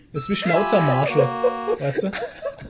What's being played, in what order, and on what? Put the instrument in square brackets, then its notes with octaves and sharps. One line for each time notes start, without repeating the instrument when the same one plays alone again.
[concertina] E6
F4 G4 E5 G#5 B5 E6
A#3 F#4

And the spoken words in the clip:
Das ist wie Schnauzermarsche, weißt du?